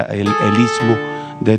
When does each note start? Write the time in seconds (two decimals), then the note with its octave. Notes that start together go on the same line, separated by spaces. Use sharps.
0.26 G#4 A4
0.80 D3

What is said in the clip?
el, el istmo de